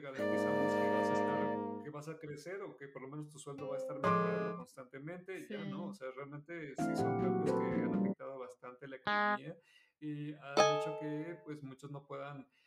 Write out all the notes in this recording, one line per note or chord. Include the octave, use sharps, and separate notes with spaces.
G#2 A#3 D5
C4
A2 D3 D#3 F3 G#3 C6 D6
E3 A3 C4 D4 E4 F5
A#2 F3 G4 F#5
F#3 A#3 F#4
C4 A4 B4 C5
F3 A#3 C#4 D#4
G3
G#3
A4 D#5 G#5